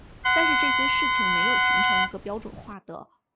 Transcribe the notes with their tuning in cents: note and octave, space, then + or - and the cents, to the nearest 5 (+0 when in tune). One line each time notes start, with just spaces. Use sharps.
F#5 +0 C6 -30